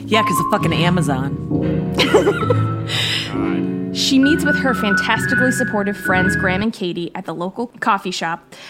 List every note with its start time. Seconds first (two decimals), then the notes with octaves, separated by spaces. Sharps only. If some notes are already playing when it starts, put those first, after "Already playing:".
Already playing: A2 G#3 C#4
0.14 C6
0.37 C#6
0.59 E1 D#2 D#3 F#3
1.50 E1 D#2 D#3 F#3 C4
2.41 A1 A2 E3 E6
3.33 C3 F#3 A3 C#4 E4
4.22 E2 C#3 F#3 F#6
4.46 F#6
4.68 E6
4.91 F#6
5.13 C2 C3 F#3 A6
5.23 G#6
5.32 F#6
5.42 G#6
5.59 G#6
6.05 E1 E2 C#3 G#3 D#4 F#6
6.17 F#6
6.27 G#6